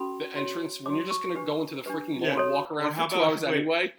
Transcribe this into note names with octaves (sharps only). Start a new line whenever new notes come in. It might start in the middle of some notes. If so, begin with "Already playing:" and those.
Already playing: C#4 F#4 A4 B5
F#4 C#5
F#4 C#5 D6
C#6
D4 G4 B4
D4 G4 B4
F#4 A4 C#5